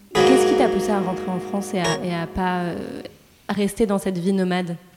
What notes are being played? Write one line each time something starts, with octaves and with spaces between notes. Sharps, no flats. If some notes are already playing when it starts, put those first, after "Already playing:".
G#2 F#3 A#3 G#4 B4
A#4 C#5